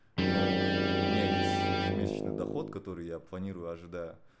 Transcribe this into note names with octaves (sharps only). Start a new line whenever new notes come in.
G#1 F#2 G3